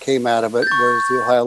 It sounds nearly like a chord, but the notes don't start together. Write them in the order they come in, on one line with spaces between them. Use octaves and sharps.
G6 A6 C#6